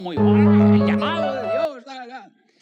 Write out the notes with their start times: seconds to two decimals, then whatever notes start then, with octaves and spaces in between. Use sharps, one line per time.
0.17 G#2 G#3 A4
0.46 D5
0.60 E5
0.81 C#5
1.02 D5
1.17 E5
1.23 F#5
1.44 E5